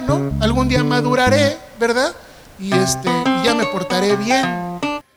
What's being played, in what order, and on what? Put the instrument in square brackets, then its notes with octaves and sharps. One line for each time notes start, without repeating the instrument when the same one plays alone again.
[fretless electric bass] C#3
C#2
D3
G#2
[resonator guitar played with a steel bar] C3
B3
C4
D4
C#5
B3
C3
G5
F3
D4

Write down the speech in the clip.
¿no? Algún día maduraré, ¿verdad? Y, este, y ya me portaré bien.